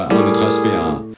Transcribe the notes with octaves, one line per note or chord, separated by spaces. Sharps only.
A2 G3 G#4 A#4